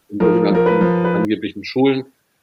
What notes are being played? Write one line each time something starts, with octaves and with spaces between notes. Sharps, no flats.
F3 A#4
F3 A#4
B4
F3
B4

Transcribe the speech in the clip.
in sogenannten angeblichen Schulen,